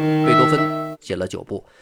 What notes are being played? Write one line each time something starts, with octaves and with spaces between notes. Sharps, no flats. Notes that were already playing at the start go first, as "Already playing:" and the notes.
Already playing: D#3
E5